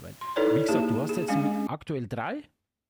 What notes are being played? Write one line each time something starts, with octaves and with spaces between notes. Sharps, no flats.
C6
D#4 E4 A4 B4 C#5 D5
A#3 G4 G#4 A5
G#4
G#3 C#4 D4 F5 G#5